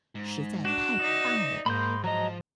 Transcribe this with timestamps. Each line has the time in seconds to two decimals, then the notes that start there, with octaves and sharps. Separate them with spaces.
0.15 G#2
0.65 D4 F#4 E7
1.02 D#4 D5 E5
1.66 G#2 A#3 B5 C6 G6
2.04 F3 F#3 D#5 A#5